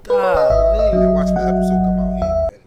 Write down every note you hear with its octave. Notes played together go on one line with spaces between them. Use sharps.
B4
C#5
D#5
G#1 E5
D#5
F#3
F#3 F#5
G#1
D#2 E5